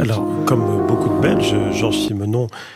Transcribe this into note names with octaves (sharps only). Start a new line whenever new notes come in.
G#2 D#4 F4
D#3
D#3 F4 G4
D#3 E4 F#4
G#1 D#4 F4
D#4 F4
G#1
F4 G4
G#1
G#2
G#2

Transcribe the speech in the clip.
Alors, comme beaucoup de Belges, Georges Simenon